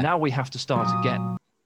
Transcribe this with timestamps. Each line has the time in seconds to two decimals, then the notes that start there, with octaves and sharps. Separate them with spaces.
0.76 A#2 F#3 D#6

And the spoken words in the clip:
now we have to start again.